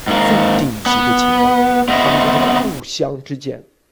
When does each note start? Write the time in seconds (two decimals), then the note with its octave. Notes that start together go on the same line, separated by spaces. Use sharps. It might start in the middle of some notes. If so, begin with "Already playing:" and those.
0.07 G#2 A#3
0.86 B3
1.88 B3 C4 D#5 E5